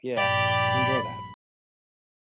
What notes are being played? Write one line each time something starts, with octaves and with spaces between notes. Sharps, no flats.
A#1 G2 G4 D5 B5